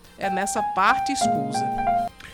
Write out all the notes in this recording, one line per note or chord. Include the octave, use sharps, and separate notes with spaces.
G5
G#5
G5
A#2 G#3 F5
G5
G5
F5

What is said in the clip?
é nessa parte escusa.